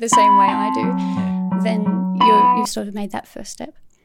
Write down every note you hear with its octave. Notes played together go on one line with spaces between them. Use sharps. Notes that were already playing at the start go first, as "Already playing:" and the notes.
C4 B5
C4 A5
F#3
F#3
F#3
F#3
B3 B5